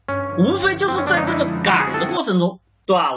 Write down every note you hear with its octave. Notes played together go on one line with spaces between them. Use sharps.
G2 C#4
D3 F3
G2
D3 F3
F#2 C4
C#4
D3 F3 G#3 D4
D#4
F#2 E4
D3 F3 G#3
D3 F#4
G#4
G3 C4 E4
A4